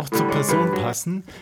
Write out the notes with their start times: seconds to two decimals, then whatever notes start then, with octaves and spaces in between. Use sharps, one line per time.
0.12 A2 D3 G3
0.28 G#3 C#5 D5
0.49 G2 B4
0.73 F#3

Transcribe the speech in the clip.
auch zur Person passen.